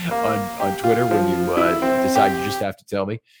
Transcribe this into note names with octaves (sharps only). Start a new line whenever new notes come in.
A#3
G4
F4
F3
E4
C4
G4